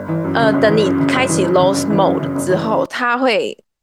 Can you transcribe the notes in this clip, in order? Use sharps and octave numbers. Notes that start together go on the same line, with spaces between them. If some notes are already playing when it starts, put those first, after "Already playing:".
Already playing: G1
E3
F#2
C#3
G1
E3
F#2
C#3
G1
E3
F#2
C#3
G1
E3
F#2
C#3
G1
E3